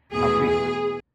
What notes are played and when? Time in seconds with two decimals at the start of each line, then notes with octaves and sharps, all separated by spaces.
0.14 E2 B2 A3 E4 G#4
0.49 G#4